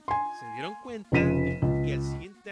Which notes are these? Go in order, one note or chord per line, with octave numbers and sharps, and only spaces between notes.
G#5 C6
F1 C#3 F4 B6 D#7 E7
C#2